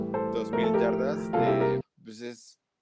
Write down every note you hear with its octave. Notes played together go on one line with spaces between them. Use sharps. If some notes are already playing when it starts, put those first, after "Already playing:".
Already playing: A2 E3 G3
A4 C5
A2 F3 A3 A#4
A4
G4 A#4
C3 G3 A#3 F4 A4
E4 G4
G4 A#4